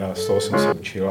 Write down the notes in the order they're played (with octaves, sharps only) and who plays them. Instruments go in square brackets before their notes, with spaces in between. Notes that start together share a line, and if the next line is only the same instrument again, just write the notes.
[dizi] A4
[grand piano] C#3 G#3 C#4 F4 [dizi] G#4 A4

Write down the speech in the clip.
a z toho jsem se učil